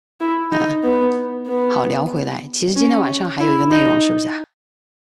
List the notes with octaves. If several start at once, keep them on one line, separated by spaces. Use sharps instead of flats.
E4
D#4
B3
B3
C#4
E4
D#4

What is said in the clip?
嗯，好聊回来。其实今天晚上还有一个内容，是不是啊？